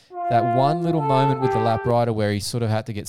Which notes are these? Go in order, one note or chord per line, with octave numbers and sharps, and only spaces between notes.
F4
A4
G4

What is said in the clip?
That one little moment with the lap rider where he sort of had to get